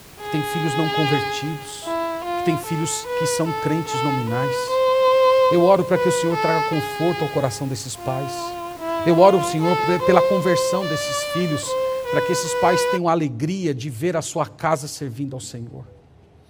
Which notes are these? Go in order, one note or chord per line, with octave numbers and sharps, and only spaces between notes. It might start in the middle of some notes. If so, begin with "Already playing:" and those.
G#4
E4
F4
A4
B4
A4
A4
B4
C5
B4
A4
G#4
F4
E4
F4
A4
C5
C5
D5
C5
B4
B4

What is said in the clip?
que tem filhos não convertidos, que tem filhos que são crentes nominais. Eu oro para que o Senhor traga conforto ao coração desses pais. Eu oro, Senhor, pela conversão desses filhos, para que esses pais tenham alegria de ver a sua casa servindo ao Senhor.